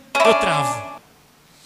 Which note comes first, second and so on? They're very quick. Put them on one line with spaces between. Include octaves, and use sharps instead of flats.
C#4 E4 D4